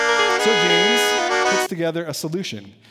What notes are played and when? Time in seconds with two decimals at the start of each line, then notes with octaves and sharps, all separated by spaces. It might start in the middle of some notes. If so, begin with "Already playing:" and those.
Already playing: A#3 D4
0.09 A#4
0.18 G#4
0.29 F#4
0.38 B3 D#4 G#4
0.69 G#4
1.19 F4
1.29 A#3 D4 F#4
1.44 B3 D#4